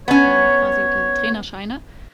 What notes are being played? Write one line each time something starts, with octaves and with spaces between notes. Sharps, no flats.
B3 C#4 C#5